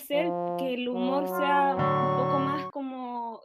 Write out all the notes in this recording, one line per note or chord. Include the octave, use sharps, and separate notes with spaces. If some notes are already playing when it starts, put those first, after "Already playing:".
F3
F#3
F4
A2 D3 C#6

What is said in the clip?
ser que el humor sea un poco más como